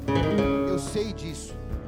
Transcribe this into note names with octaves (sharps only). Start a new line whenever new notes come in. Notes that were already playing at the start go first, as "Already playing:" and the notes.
C#3
E3
D#3
G#3
C#3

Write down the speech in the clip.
Eu sei disso,